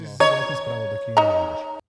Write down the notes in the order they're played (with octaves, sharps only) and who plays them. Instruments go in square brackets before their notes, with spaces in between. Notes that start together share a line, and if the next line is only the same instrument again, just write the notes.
[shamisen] D#4 [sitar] C#5
[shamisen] D#4 A#5